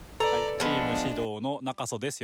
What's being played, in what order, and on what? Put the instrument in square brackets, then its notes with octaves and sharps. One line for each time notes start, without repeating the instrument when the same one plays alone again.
[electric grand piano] A4 [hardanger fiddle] B4 D5 [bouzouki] A#5
[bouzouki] F3 B3 [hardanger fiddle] G#3 D4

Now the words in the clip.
はい、チーム指導の中曽です。